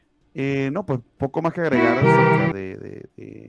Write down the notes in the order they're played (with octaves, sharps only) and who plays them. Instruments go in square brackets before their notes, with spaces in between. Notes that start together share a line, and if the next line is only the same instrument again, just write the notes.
[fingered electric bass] B3 [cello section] E4 F#4
[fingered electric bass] C3 D#3 G3 [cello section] E3 G4 [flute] A#4